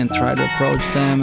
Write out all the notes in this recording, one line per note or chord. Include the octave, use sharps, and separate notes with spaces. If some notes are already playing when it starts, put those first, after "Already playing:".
F2 D#4 F#5 E6
F#4 A5 A#5 F6 F#6
F#3 E4 D#5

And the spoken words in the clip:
and try to approach them,